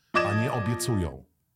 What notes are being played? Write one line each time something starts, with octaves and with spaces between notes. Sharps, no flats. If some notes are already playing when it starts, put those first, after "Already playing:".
F3 D5 D#5 D6 G#6 E7